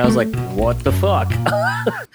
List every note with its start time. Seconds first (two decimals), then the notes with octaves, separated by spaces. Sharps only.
0.04 A3
0.33 B2
0.58 A#1
0.86 F#2
1.30 A#2